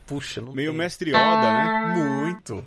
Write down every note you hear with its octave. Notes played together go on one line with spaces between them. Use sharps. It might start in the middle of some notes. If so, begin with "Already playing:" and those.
A3